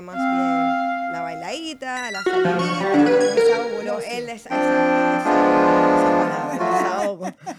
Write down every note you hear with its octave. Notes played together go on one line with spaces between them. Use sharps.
C4 F5
B6
F6
F#4
F3
C#6
G3
D3
B4
G#6
A#4
F3 C4 D4 G5
F3 G#3 B3 D4 F4
F#3 A3 F4 F#4